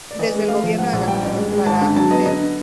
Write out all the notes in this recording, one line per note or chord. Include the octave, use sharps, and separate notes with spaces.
D5
E3 D#5
G#3
A3 F5
F3
G#2 F#5
A#1
G3 G5
A1
G#3
G#3
G#1 A5
D3
F#3 A5
B3 D#5
D3 D#5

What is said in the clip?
desde el gobierno de la nación para hacer,